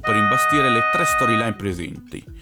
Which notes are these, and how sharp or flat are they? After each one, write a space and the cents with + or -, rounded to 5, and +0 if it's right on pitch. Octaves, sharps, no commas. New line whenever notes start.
D#5 +0 F#5 +0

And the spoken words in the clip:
per imbastire le tre storyline presenti,